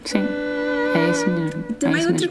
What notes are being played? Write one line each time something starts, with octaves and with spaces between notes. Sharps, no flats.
D4 B4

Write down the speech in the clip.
Sim. É isso mesmo. E também é outra mesmo.